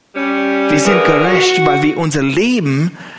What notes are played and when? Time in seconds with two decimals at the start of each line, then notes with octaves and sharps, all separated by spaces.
0.16 G3 C#4
0.85 D3 E3 G#4 A#4
1.24 F#4